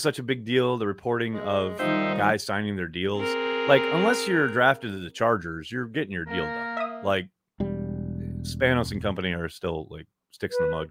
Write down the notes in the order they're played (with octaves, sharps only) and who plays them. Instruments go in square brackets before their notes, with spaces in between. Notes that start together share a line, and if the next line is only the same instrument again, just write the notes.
[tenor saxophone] G#3
[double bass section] D#3 G3 [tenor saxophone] F3 [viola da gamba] D#4 [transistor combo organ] C5 E5 G5
[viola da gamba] C4 G#4 A#4
[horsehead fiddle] A#3 [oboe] A#4
[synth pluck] E5 D#6
[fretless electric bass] E1 G3
[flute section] B4